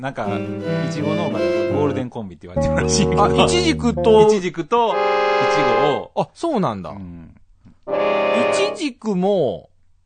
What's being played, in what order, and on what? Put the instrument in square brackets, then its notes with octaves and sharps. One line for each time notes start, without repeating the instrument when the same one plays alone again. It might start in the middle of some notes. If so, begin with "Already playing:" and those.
[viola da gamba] G#2 G3
E3 G3 B4
G#2 G#3 D5
E4 F4 C5
G2
[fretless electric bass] D#2 [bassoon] C#4
[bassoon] F#2
F3
G#4
[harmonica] G3 G#4 C5
[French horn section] G#2 C3 F3 G#3 C#4 D5